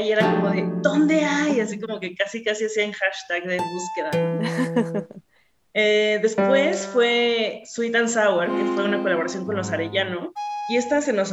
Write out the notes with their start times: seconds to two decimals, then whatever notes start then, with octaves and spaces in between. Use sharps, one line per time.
0.20 F3 F#3 A3 D4 D#4 G4
3.59 A5
4.13 E3
6.38 G3
8.44 G#3 C4 F4
8.89 C4
9.46 G#2
10.36 G#5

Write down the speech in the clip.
y era como de, ¿dónde hay? Así como que casi, casi hacían hashtag de búsqueda, ¿no? Eh, después fue Sweet and Sour, que fue una colaboración con los Arellano, y esta se nos